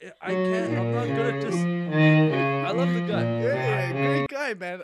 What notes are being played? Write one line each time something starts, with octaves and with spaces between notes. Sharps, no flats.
F#3
A#2
C#3
F3
D#3
C#3
F3
A#2
C3
C#3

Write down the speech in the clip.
I can't. I'm not gonna just. I love the guy. yeah, yeah, I- great guy, man.